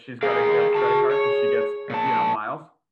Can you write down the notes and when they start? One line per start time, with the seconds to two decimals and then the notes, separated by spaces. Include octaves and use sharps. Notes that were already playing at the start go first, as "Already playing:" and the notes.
0.23 G4 G#4 A#4 F5
0.75 F#4 A5
1.11 C#5
1.90 A#2 A5